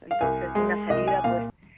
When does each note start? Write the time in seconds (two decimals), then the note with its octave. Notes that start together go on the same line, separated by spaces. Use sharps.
0.11 F5
0.21 C2 G#5
0.55 G#3
0.90 C2 D#5
1.07 G#5
1.24 A#2 F5